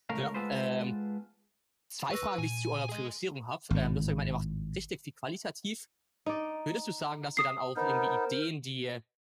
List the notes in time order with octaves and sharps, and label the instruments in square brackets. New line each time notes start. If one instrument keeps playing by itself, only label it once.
[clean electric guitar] C#2 A3 A#4 F5
G#3 B3 F4 A4 B4 C5
[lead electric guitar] B4 [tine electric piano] C#6 E6 A#6
[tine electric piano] A#2 [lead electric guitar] G#5
[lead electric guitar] G#4 D#5
[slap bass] G#1 A2
[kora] D#4 D5
[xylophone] D#6 C7
[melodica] B3 D#4 [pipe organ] A#4 C5